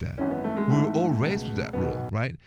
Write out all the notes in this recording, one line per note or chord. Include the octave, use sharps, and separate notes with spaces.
G#1 F#2 E3 C#4
B3
A3
G#3
G#1 G#2 E3 A3
C#2 B2
B1 B2 B3